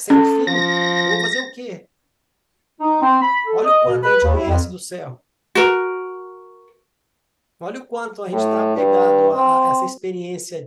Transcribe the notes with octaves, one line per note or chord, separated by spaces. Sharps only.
C#4 A4
F3 A#6
D#4
C4
B5
A4
D#5
B2
B4
D#2
E4
F2
F#4 A#4
A2
G2
C4